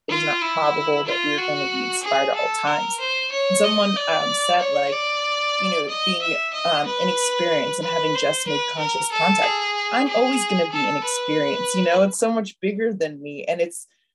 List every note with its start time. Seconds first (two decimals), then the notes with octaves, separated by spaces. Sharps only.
0.10 F4
0.42 E4
1.06 F4
1.38 F#4
2.03 G#4
2.35 A4
2.67 A#4
3.00 C5
3.32 C#5
3.64 D#5
3.96 D5
4.61 C#5
4.92 D5
5.89 D#5
6.21 E5
6.53 D#5
6.86 B4
7.82 B4
8.15 C5
8.47 B4
8.79 A#4
9.12 A4
9.43 G#4
10.08 G#4
10.72 A4
11.04 B4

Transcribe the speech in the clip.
It is not probable that we are going to be inspired at all times. And someone um, said, like, you know, being um, in experience and having just made conscious contact, I'm always going to be in experience. You know, it's so much bigger than me, and it's,